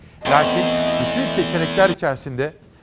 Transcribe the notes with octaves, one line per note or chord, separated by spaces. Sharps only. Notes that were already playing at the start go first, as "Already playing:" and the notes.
E2 A3 B3 C4 D#5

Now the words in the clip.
Lakin bütün seçenekler içerisinde